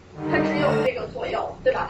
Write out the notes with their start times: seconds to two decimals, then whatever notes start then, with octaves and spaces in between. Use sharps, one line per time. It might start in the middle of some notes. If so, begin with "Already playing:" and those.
0.11 D3 D#3 G3 D#4
0.48 D3 A3 F6 A#6 E7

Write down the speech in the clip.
他只有这个左右，对吧？